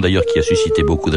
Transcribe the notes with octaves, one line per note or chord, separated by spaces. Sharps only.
B4
A#4
A#4
A4
A4
G#4
G4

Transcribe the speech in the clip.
d'ailleurs qui a suscité beaucoup de